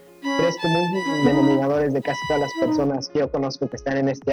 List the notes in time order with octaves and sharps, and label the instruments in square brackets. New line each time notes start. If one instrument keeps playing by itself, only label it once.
[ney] C#4 [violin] B5
[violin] A5
B5
[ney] C#4
B3
D#4
[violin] B5
[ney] E4
D#4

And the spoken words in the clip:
tres común denominadores de casi todas las personas que yo conozco que están en este